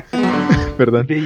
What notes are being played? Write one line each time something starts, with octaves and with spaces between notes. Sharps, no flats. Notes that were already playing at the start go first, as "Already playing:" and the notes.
B3
G#3
F#3
G#2
D3